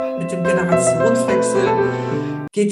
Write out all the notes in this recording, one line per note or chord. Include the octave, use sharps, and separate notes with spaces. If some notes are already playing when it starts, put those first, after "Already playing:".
Already playing: C4 E5
C4
F#3 C5
C5
B2 E5
E5
C4 C5
A3 B4
B2 G4
A4
G4
B2
D3